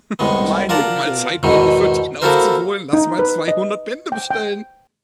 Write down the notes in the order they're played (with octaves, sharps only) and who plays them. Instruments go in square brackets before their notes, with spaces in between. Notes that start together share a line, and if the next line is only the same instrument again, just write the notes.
[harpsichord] C2 A2 G#3 B3
F4 A#4 D5 F#5 A5
E2 G#2 B2 D#3 E3
A#3 E4 F#4 A4 A#4 C5
[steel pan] D#4
B4
D#5
G5
G5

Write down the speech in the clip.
Meine oh, mal Zeit, Golgo 13 aufzuholen. Lass mal 200 Bände bestellen.